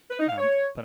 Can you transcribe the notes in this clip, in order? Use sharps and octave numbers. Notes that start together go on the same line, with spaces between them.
B4
D#4
F5
C#5